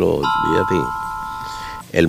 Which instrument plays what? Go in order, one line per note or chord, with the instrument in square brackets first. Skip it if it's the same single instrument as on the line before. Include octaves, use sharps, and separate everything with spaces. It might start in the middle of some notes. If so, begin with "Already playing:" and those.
[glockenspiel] A5 B5 C6 E6 F6